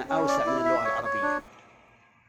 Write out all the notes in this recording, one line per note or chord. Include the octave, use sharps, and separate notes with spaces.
C#4
D5
E4
E5
C#5
C#5
D4